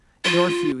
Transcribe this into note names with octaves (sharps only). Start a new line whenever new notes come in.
F4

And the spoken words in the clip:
And there are few.